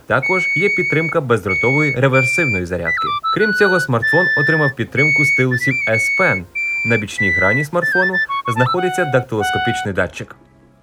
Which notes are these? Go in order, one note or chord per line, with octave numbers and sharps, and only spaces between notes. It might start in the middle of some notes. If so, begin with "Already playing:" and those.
C#7
C#7
D7
B6
E6
D6
E6
F#6
A6
C#7
A6
B6
D7
C#7
C#7
D7
B6
A6
G6
A6
A6
C#6
C#6
A5
E6
F#5
F#5